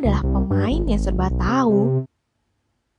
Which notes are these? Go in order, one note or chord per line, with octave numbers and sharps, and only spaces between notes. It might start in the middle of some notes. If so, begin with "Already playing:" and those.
C#2
C2
G2
G#1
G#1
C#2
B1
C3
C3